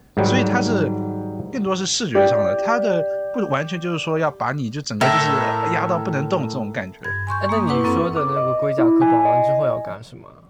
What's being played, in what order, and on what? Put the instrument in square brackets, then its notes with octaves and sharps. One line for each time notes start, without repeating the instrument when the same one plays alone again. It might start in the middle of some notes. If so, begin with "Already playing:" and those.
[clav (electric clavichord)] G#2 D#3 F#3 G3
[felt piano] G4 D5
[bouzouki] A2 A4 A#4 E5
[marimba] G2 G#6
G#5 C6 C#6 G6
A#3 D#6
E4 B4 F#5 C#6 D6
F#2 C4 A4
[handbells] D6
D#5
E4
G#5
D#5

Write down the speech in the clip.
所以它是更多是视觉上的，它的不完全就是说要把你就整个就是压到不能动这种感觉。哎，那你说的那个龟甲壳绑完之后要干什么？